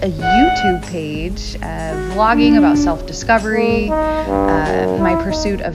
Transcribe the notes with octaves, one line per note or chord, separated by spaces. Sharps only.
F#5
F#4
D4
A#3
D#4
G2
F#2
E4
D#4